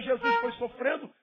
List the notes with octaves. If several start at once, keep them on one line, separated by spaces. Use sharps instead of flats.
A#4